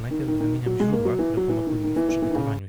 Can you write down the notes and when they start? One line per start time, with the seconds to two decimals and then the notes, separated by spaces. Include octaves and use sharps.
0.11 D#3
0.28 D#3
0.40 D#3
0.66 F#3
0.80 G#3
0.93 A#3
1.05 F#3
1.19 E3
1.37 F#3
1.49 E3
1.67 D#3
1.84 D#3
1.96 E3
2.09 E3
2.22 E3
2.30 D#3
2.35 C#3